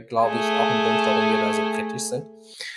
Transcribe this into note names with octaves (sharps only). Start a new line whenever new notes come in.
A3 G#4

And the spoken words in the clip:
glaube ich, auch ein Grund, warum wir da so kritisch sind.